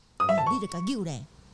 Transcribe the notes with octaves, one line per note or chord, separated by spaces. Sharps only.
D#6
E5
A5
C#6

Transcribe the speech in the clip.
哎，你得个救嘞。